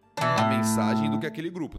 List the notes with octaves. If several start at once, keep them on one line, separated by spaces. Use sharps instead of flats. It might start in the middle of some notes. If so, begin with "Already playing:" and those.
E3 D4
A2